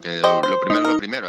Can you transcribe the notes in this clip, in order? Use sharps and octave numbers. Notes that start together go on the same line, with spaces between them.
G4 C5 D#5
C5
D#4
A#4